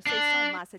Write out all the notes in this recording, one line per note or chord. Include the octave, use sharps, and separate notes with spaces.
D4